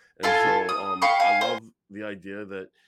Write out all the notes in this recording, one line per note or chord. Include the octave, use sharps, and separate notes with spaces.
E4 F4 A4 G#5
D#6
F5 G5 B5 C#6
F5 G#5
C5